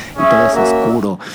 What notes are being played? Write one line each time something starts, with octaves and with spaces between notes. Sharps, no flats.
C#4 G#4 C#5 E5
A#3 C#4 F#4 A#4 E5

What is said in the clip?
y todo es oscuro